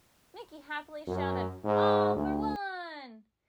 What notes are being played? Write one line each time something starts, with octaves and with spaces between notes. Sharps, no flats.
F#2
G#2
D2